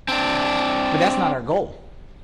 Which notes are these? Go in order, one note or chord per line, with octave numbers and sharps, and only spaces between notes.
C4 D4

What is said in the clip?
But that's not our goal.